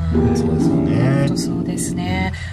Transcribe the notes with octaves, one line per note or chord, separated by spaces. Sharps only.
A#3 B3 E4 F4 G4 G#4
E3 F3 C#4 D4 E4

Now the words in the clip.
そうですよね。そうですね。